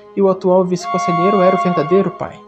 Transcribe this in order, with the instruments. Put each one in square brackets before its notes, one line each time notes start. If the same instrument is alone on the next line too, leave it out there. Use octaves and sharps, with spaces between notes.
[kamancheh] F5 C#6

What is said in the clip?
e o atual vice-conselheiro era o verdadeiro pai.